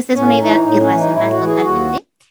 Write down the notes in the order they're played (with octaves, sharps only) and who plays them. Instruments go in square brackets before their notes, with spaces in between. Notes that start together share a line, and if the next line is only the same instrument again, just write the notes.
[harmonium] A2 C#4
E3 D#4
A2 D#4
C#4
E3
D#4
A2 E4
F#4
E3
G#4
D#2 F#4